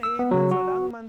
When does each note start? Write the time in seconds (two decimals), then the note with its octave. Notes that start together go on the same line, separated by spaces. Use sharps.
0.03 E6
0.19 B3
0.31 C#3 F#3
0.51 F#4